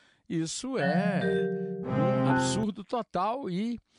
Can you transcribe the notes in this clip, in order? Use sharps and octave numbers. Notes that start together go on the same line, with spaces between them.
D3 F3 F#3
G4 A#4
C3 G#3 C4
F2 F#6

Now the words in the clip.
Isso é um absurdo total e